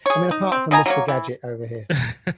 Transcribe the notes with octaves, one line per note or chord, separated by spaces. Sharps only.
G#4 C#5
D#4
C4
B2 D#5 G#5 A#5
F#3 A#3 C#5
E3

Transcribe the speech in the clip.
I mean, apart from Mister Gadget over here.